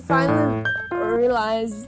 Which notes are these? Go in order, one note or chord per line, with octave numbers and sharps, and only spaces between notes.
E3
A2
G6
F4